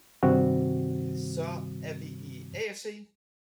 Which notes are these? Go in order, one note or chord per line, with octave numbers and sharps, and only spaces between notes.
G2 C3 D#3 G3 C4 F#4